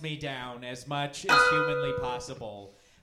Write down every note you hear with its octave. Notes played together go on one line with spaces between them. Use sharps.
B4 D#6 F6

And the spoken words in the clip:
me down as much as humanly possible.